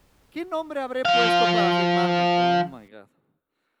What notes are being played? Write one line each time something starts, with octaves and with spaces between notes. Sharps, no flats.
F3 F5